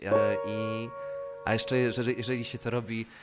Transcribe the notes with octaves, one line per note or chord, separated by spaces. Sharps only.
A#4 C#5